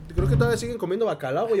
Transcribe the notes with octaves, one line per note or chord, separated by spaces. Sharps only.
C#3
A#2
E2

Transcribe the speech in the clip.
Creo que todavía siguen comiendo bacalao, güey.